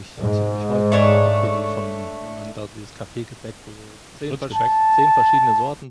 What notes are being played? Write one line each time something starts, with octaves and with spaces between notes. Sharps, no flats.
G#2
A3 D4 C#5
A5